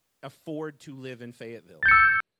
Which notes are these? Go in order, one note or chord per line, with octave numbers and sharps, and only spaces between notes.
E6 G6 A6 C#7